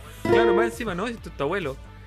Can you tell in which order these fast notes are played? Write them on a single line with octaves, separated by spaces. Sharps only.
E4 F4 A#4